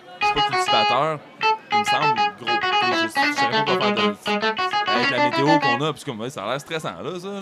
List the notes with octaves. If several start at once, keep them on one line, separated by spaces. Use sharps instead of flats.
G#4
G#4
F#4
G#4
A4
G#4
G#4
A4
G#4
G#4
F#4
G#4
F#4
E4
C#4
D4
C#4
A3
F#3
G#3
G#3
G#3
A3
F#4
G#4
F#4
B3
C#4
D4
E4
D4
C#4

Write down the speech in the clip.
je suis pas cultivateur, il me semble gros. Tu sais, je, saurais pas quoi faire de, avec la météo qu'on a, puis comme ça a l'air stressant là, ça.